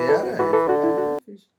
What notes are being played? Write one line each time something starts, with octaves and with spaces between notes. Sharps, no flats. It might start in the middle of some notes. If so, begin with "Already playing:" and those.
Already playing: E3
A4
F#4
E3 F#4
E3 A4
D3 F#4
E4
F#4